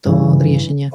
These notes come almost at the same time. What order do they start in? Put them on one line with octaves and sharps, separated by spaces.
G2 E3 C#3